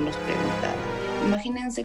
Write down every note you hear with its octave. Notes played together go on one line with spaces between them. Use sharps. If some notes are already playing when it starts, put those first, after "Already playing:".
Already playing: G#2 F3 G#3 B4
B2 G3 A#4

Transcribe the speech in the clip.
nos preguntaba, imagínense